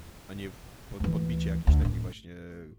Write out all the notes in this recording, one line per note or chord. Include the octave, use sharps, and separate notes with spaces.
D2 E3
D2
D1 D4